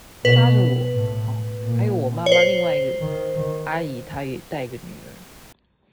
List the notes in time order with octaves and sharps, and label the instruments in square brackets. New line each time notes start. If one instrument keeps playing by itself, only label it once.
[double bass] B2 [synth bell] B4
[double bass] A2
A#2
[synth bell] C#5
C5
[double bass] D#3
D#3